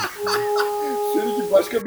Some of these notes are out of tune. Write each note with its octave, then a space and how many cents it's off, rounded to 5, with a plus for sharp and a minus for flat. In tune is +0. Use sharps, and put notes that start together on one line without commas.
G#4 -5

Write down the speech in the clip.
düşündüm. Seninki başka